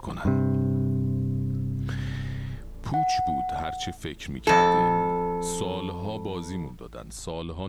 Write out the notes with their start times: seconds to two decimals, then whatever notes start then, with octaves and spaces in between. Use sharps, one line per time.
0.25 G2 C3
2.94 F#5
4.47 F2 A4